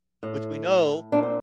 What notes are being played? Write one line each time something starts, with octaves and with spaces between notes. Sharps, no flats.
A2
A2
A#2 D4
C4